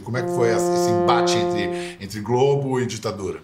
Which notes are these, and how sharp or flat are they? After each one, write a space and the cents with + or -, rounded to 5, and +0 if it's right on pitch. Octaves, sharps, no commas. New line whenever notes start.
F3 +5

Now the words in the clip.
Como é que foi esse embate entre, entre Globo e ditadura?